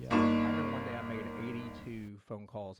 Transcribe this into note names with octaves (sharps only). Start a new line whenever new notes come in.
G1 A#3 D4 D#4 C#6 E7